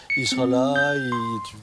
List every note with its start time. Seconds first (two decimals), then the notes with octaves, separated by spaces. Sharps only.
0.10 C#7
0.32 C4
0.76 G6
1.12 C6